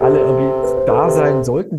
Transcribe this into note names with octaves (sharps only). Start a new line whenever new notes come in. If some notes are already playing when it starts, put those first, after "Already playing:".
Already playing: C3 G4 A4
B4
C5
A4 B4
C3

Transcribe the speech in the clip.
alle irgendwie da sein sollten,